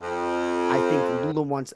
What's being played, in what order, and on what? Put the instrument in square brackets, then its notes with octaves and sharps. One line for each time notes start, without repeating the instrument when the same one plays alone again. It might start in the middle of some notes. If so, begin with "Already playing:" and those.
[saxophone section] F2